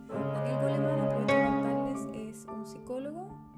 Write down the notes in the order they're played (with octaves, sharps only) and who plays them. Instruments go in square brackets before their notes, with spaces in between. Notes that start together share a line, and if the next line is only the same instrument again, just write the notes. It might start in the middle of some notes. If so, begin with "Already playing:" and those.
[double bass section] C#3 G#3
[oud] C#4